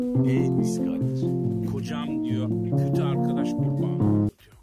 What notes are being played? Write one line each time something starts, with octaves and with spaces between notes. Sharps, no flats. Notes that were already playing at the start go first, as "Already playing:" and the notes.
Already playing: B3
C3
F3
A3
C4
C3
F3
A2
F3
A#3
D#4
A2
F3
C#3
F3
A#3
D4
C#3
F3
G#2